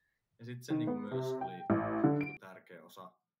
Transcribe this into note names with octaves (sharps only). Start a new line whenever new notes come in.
D#3
B3
C3
G5
A1
D3
D7